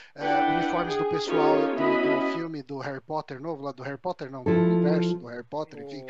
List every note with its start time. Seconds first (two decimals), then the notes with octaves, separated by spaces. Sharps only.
0.22 D4 E4 B4 F#5 G5
0.85 G#4
1.27 C#4 D#4 F4 G4 A4 C#5
1.75 B3 C#4 E4 F#4 D#5 B5
4.46 F3 E4 A4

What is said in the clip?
Uh, uniformes do pessoal do, do filme do Harry Potter novo, lá do Harry Potter, não, do universo do Harry Potter, enfim.